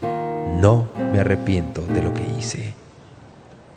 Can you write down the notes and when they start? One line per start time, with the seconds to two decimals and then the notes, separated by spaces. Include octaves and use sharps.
0.02 D#3 A#3 F4
0.95 A#2 G3 C4
1.88 A#2 A3 D#4 G4